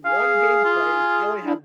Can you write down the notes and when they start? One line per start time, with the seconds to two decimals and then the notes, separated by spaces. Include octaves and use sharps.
0.05 G#4 F5
0.65 F4
1.44 D4 E4